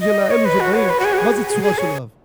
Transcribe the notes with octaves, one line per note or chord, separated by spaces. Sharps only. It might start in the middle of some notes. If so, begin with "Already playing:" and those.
Already playing: D#5
C#5
B4
F#4
C#5
B4
F#4
G#4
F#4
G#4
G#4
G#4
C#5